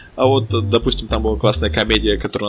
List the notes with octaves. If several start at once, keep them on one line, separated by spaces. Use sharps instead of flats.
A2
G2
F#1
C2
B2
D#2
A1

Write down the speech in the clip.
а вот, допустим, там была классная комедия, которую